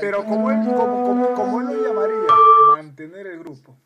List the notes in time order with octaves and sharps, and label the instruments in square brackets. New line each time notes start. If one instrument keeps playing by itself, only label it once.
[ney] A3
B3
A4
[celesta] D6